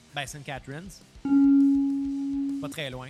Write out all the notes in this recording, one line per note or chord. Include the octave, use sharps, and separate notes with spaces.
C#4